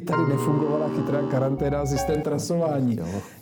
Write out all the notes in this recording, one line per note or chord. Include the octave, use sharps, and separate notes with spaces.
B2 G#4 A#5 C6 F6
D#2
C#4
C3
C2 F#5
C#5 G5